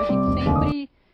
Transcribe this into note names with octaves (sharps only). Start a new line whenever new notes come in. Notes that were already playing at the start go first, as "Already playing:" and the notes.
Already playing: D5 D6
C3 G3 C4
F1
D#2 D3
D#6